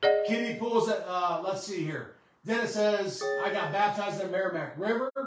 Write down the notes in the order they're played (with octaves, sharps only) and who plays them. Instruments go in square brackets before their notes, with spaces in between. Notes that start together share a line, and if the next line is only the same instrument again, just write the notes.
[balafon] G#4 D5 D#5 F#5
[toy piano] G#4 [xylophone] C#5 G5 D#6 [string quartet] A6